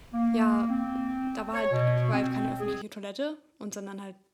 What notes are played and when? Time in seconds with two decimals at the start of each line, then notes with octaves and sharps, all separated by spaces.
0.13 A#3
0.70 C4
1.54 C#5
1.72 B2
2.13 C4
2.60 G#4